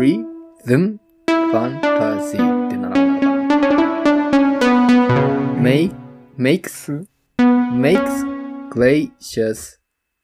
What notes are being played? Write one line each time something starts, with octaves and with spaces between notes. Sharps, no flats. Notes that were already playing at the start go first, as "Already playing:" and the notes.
Already playing: E4
E4
D4
B3
C#4
C#4
D4
C#4
D4
E4
D4
C#4
B3
B3
B2
C#3
B3
C#4